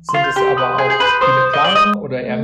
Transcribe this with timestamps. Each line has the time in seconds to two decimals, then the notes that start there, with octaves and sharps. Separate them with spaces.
0.09 C6
0.14 F4
0.24 G6
0.36 G4 C6
0.57 B4 D#6
0.74 G#4 C6
0.89 G#4 G6
1.00 B4
1.06 G6
1.21 C5 D#6
1.37 G6
1.53 D#5 G7
1.64 D5
1.70 G7
1.75 D#5